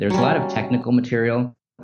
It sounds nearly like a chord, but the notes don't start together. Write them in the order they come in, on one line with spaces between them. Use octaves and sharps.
F#3 G3 C#4 A#3